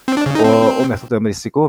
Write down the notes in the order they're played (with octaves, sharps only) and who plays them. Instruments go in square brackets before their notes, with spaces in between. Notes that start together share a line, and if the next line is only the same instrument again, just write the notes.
[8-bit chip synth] C4
D4
C#3
D#4
C4